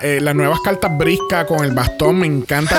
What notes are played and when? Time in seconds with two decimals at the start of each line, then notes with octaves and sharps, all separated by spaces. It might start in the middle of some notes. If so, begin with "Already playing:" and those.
0.19 G5
0.36 F#4
0.53 B5
0.69 C#5
0.86 F#5
1.04 G4
1.20 C#6
1.36 D5
1.54 C#5
1.70 C#4
1.87 E5
2.04 F#4
2.21 G5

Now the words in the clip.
eh, las nuevas cartas brisca con el bastón, me encanta